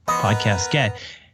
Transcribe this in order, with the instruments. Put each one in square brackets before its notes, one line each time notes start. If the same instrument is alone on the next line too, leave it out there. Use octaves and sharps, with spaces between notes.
[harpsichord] B3 [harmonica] C#4 C5 [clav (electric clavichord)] D#5
[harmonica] A#4 B4 A#5